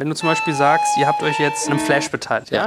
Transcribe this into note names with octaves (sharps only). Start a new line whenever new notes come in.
A5 E6
G#5
A#4 A5
A3 D#4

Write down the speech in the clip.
Wenn du zum Beispiel sagst, ihr habt euch jetzt einem Flash beteiligt, ja?